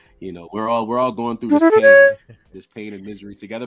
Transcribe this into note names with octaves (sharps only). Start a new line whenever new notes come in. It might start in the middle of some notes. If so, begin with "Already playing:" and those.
D4
E4
A4
C#5